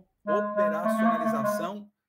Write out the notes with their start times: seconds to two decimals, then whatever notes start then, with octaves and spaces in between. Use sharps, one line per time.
0.27 G#3
0.56 G#3
0.85 A3
0.98 A3
1.04 A#3
1.25 A3
1.43 G#3